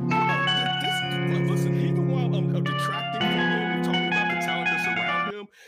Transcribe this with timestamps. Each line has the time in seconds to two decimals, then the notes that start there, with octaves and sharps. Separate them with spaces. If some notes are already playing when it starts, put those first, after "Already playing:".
Already playing: C#3 F3 B3
0.11 A4
0.29 C#5
0.47 F#5
0.66 F#5
0.84 F#5
1.02 C#3 F3
2.66 D5
2.94 F5
3.20 F3 G#3 B3 F#5
3.39 G#5
3.58 F#5
3.94 F#5
4.12 G#5
4.30 F5
4.48 F#5
4.66 G#5
4.84 F#5
4.96 F5
5.09 D5